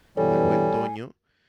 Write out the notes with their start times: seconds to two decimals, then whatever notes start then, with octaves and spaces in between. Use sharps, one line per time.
0.17 G2 B2 E3 G3 A4 C#5 G#5